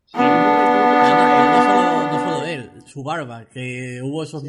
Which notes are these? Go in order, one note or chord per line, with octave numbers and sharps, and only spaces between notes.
B3 D4